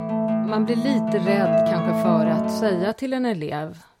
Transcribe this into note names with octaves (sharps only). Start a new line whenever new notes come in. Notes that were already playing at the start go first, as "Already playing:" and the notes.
Already playing: A2 E3
A3
A2
A2
E3
A3
E3
A2 E5
A2
E5
E3
C#5
A3
A3 D#5
F#2
A3
F#2